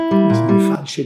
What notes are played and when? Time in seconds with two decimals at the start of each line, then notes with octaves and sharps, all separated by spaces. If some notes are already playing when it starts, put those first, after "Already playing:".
Already playing: E4
0.11 G3
0.30 A#2
0.49 G3